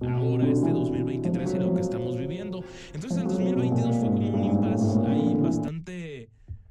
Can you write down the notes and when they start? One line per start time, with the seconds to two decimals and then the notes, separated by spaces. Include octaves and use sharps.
0.01 B2
0.22 C3
0.42 D3
0.63 E3
1.25 F3
1.45 F#3
1.66 F3
3.10 F3
3.25 F#3
3.41 C3
3.56 B2
3.72 A#2
4.03 G#2
4.34 G2
4.49 G#2
4.64 A2
4.80 A2
4.95 A#2
5.11 D3
5.26 D3
5.42 E3